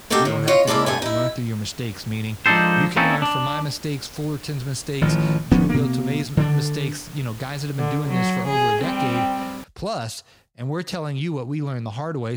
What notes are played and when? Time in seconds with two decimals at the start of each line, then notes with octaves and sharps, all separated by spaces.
0.10 A3 A#3 D#4 F#4 G4 A4
0.25 A2
0.47 F4 C#5 D#5
0.67 G#3 A#3 D4 E4 D5
0.86 G2 A3 G#5
1.02 D#4 E4
2.46 F3 G#3 D4 D#4 A4 C5
2.96 A#3 C4 C#4 D#4 E4 A4
3.22 D4
5.01 A1 D#3 F3
5.51 D1 F3 B3 C#4
5.69 B2 A#3
6.37 D3 D4
7.78 D3
8.08 F#3
8.47 G#4
8.83 G3 C4